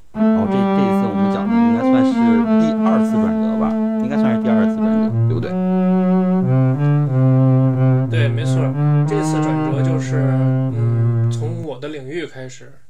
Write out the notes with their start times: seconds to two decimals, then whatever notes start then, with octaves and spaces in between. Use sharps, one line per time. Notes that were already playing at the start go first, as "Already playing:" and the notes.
0.17 A3
0.49 G3
1.15 G3
1.49 A#3
1.82 C4
2.15 A#3
2.47 A3
2.81 A3
3.14 A3
4.13 A3
4.46 A3
4.79 A3
5.13 A#2
5.46 F#3
6.45 C3
6.78 D3
7.11 C3
7.78 C3
8.10 A#2
8.43 C3
8.76 D3
9.10 D#3
9.76 C3
10.08 C3
10.75 A#2